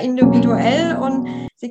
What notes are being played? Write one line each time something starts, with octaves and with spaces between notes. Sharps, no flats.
E2 B2 F#3 A#3 C#4